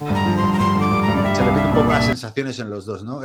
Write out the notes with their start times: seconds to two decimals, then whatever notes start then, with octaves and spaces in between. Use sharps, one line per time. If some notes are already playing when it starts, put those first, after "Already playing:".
Already playing: D3
0.10 G2
0.15 A#5
0.26 F3
0.37 G2 C6
0.53 A#5
0.59 G2 C6
0.75 D3
0.80 D6
0.91 G2
1.03 A#5
1.08 G2
1.16 D5
1.24 G3 E5
1.40 C2 F5
1.56 D4 E5
1.72 A#2 D5
1.89 E5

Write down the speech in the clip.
eh, y- se repite un poco las sensaciones en los dos, ¿no?